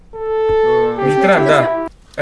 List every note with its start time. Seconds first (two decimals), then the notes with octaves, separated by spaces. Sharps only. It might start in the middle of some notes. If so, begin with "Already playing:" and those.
0.15 A4
0.98 G4
1.38 E4